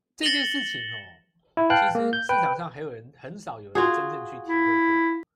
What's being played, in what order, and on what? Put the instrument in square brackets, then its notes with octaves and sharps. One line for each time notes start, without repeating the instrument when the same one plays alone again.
[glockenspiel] A6 A#6 C#7 E7 F#7 G7
[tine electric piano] E4
B4 F5 G5 A5 F#6
A#3
G6
B4 G5
[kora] F4 F#4 G#4
[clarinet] E4